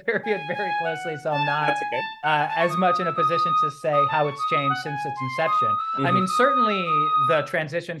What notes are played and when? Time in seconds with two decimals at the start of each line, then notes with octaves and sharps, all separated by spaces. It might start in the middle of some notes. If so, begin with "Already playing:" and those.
0.23 G#5
0.53 G#5
0.85 F#5
1.31 A5
1.46 G#5
1.62 G#5
1.76 G#5
1.92 A5
2.23 F#5
2.38 G#5
2.49 A5
2.59 C#6
2.69 D#6
2.85 D#6
3.00 E6
3.15 D#6
3.30 D#6
3.92 D#6
4.08 A5
4.23 C#6
4.38 D#6
4.54 D#6
4.69 F#5
4.85 G#5
5.16 C6
5.47 D#6
5.78 E6
6.08 D#6
6.19 E6
6.28 D#6
6.69 E6
6.85 D#6
7.32 E6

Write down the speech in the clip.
period very closely, so I'm not okay. uh, as much in a position to say how it's changed since its inception. Mm-hmm. I mean, certainly the transition